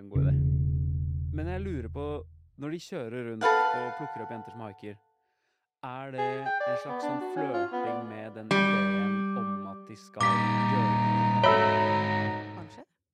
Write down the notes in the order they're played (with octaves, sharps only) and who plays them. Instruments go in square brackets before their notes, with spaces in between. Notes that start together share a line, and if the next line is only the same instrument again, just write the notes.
[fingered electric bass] E1 C#3
[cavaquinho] A4 B4 F5 F#5
[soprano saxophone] G#4
G5
D5
B3
D4
F#4
C#4
F4
B3
D5
[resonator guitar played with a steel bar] G3
[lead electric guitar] A#2 G3 [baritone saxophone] D#4 [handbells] D6 B6
[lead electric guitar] G#2 F#4 [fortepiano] A4 E5 B5 [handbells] C#5